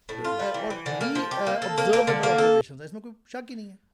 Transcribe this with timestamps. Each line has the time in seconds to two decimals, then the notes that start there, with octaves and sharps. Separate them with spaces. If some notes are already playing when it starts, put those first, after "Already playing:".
0.09 A2
0.24 F4
0.40 G3
0.54 E3
0.70 E3
0.86 D3
1.01 A#3
1.15 F3
1.31 G4
1.47 A#3
1.62 A4
1.78 A#3
1.93 A#3
2.07 D3
2.23 A#3
2.38 A4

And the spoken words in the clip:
اور ری آبزرویبل آبزرویشن اس میں کوئی شک ہی نہیں ہے